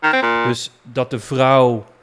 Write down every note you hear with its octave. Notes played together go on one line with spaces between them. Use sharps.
D#3
C4
A#2